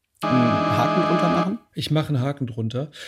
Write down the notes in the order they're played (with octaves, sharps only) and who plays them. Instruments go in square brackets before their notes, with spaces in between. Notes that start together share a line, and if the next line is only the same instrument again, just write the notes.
[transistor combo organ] E3 G#3 D4 D#4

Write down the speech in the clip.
einen Haken drunter machen? Ich mache einen Haken drunter.